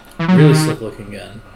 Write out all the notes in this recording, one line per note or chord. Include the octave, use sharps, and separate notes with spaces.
E3
F#3
D#3